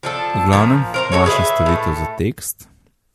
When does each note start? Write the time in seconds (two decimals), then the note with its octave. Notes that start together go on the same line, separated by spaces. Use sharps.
0.03 F3 D4 A4
0.53 A#2 F3
0.94 A#4 C5 A#5
1.12 F#4 G4 A4 C#5
1.26 G#4 B4 D5 E5
1.66 A2 A3